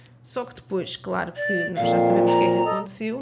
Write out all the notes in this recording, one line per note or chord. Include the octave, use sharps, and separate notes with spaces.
D5
F2 A#2 F5
A#5
A4 D#5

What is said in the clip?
Só que depois, claro que nós já sabemos o que é que aconteceu,